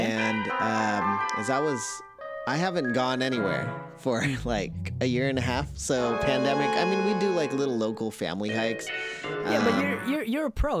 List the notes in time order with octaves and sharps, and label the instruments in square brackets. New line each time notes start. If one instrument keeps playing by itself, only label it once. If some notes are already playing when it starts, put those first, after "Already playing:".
[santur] B4 G5 A#5 B5
B3 C4
C5 A5
G4
G5 B5
[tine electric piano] C#5 D#5
[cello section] D#4 [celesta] G#6
[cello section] C#3 E3 [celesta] F6
[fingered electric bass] G#1
E3
F#2
B2
D3
F#2
C#2
[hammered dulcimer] D3 A3 G#4 [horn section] F#4 C5 G#5
[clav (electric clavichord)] A1 D#5
F#4 A4 D#5 F5 F#5
G#1 D3 D4 F5
A1 F2 E3 F3 B4
D4
F#3